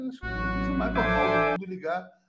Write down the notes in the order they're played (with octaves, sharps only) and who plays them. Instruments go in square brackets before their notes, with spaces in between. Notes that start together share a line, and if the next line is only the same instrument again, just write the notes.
[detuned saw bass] A1 [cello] F#3 [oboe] F#4
[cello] D4 A4 [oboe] C5 [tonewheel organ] E5 G#5 D6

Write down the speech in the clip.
acho que é uma coisa mais normal do mundo ligar